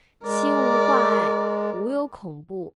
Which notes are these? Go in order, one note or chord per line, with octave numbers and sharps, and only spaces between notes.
G#3 A#4 D5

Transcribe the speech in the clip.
心无挂碍，无有恐怖。